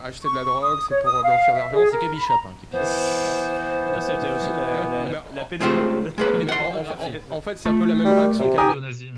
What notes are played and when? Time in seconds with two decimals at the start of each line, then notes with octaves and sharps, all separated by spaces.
0.24 C#6
0.62 D#6
0.90 C#5
1.05 D#6
1.23 F5
1.54 E5
1.73 G#4
1.92 A#4
2.15 B5
2.27 A#5
2.72 E3 B3 C5
5.60 G#3 A3 C4 F4 G4 C5
6.18 G#3 A#3 B4
6.49 F#5 C6
7.66 A3 F4
8.04 G3 F#4
8.21 A#4
8.39 C3 G4
8.58 D#4 G4 G#5 A#5 D#6